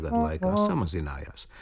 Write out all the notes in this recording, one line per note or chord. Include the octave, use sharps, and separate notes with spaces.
A#3
F#3
G#3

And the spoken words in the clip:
gada laikā samazinājās,